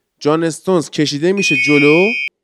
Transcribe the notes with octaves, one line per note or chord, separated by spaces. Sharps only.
D#7
G7
C#7
F7
D7